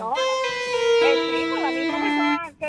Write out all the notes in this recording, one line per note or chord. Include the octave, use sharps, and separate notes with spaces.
C5
B4
A#4
E4
E4
D4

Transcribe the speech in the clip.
No, eh, sí, con la misma persona que...